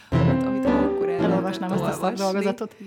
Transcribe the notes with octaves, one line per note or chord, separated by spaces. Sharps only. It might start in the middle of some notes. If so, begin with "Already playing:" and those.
F2 C3 E3 C4
C#4
C4
D2 D3 G3 B3 C#4 D4
G4
G4
A2 F3 A#3 C#4 E4
D#2 D3 F#3 A3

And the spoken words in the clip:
mint amit akkor el Elolvasnám ezt a szakdolgozatot.